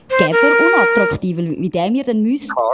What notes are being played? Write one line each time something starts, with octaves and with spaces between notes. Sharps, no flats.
C5
A#4